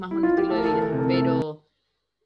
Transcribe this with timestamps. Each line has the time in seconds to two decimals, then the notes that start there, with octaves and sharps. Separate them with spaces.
0.11 E4
0.23 F4
0.38 G4
0.50 A3 A4
0.58 A#4
0.65 A4
0.71 E3
0.82 A4
0.92 C3
0.98 A#4
1.13 A3 A4